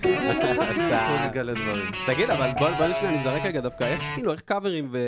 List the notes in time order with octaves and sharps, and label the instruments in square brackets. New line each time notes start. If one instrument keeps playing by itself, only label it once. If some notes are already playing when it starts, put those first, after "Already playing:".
[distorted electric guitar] C#4 [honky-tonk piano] F#4
[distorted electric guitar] D4
C#4
B3
G#3
E3
G#3
F#3
A3
G#3
F#3
E3
[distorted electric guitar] D3 [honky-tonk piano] E5
[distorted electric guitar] C#3
[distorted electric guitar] C#3 [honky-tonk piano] F#5
[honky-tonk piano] E5
[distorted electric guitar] D3
D3